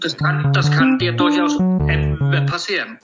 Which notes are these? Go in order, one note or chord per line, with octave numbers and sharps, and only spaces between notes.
D3
C#3
D3
C4
A#2
D4
F#3
D2
C#3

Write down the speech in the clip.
Das kann, das kann dir durchaus äh, passieren.